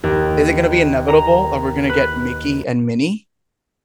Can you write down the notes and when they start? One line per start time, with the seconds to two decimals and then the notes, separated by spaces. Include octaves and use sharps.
0.03 D#2
1.08 A#5
1.89 B4